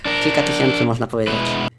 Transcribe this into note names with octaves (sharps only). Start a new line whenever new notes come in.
D4 A#4
B2 G#3 E4 B4